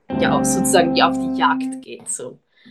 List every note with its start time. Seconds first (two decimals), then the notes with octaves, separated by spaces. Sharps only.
0.10 D2 G3 C4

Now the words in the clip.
ja, sozusagen wie auf die Jagd geht, so.